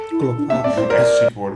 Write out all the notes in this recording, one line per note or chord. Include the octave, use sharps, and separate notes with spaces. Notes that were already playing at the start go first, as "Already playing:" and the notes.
Already playing: A4
E4
D4
A#3 E5
C4 D5
E4 C5
A#4 D5